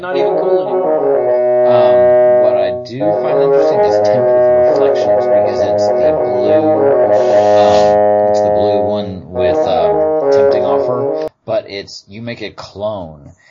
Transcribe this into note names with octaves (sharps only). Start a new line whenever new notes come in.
C#3
G#3
F#3
D#3
F#3
G#3
F#3
F#3
D#3
C#3
B2
B2
G#2
B2
C#3
C#3
D#3
G#3
G#2
G#2
B2
D#3
C#3
B2
G#2
B2
G#2
B2
G#2
G#2
B2
D#3
B2
B2
D#3
D#3
C#3
B2
G#2
B2
G#2
B2
D#3
B3
G#3
D#3
C#3
B2
C#3
B2
C#3
D#3